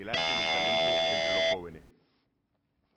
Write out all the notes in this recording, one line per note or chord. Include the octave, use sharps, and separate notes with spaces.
E5 F#5